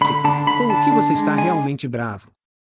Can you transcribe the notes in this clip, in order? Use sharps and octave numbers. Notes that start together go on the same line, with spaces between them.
D3 B5
D3 A5
D3 B5
D3 A5
D4
G#3
D4 G#5